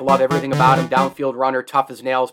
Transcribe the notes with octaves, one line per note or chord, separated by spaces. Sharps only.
F#3
E3
D3
E3
D3
E3
F#3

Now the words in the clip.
Love everything about him. Downfield runner, tough as nails.